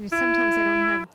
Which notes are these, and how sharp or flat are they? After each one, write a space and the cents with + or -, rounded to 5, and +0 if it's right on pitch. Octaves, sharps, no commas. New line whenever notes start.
E4 +25